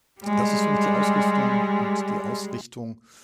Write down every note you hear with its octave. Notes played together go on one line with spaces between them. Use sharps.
G3 G#3